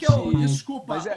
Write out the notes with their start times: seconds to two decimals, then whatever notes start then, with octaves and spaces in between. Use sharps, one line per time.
0.09 A2
0.17 B3
0.25 A#3
0.33 C#3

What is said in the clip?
que eu, desculpa, é...